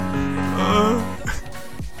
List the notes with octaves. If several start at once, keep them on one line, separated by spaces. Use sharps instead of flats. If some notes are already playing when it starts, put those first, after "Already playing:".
Already playing: F#2 F#3
C#3
F#2
F#3
F#2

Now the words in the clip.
Ah,